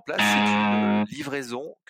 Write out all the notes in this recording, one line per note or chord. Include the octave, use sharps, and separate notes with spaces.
G#2